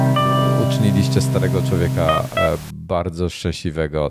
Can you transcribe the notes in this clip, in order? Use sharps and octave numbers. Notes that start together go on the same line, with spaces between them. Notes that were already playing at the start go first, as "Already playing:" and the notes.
Already playing: C3 D#3 G3
D5
D#5
E5